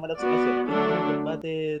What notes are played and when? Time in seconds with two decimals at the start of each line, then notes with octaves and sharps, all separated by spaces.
0.17 B3 F#4 D5
0.68 D3 F#3 A3 D4 A4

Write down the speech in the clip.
mala observación. Es como un combate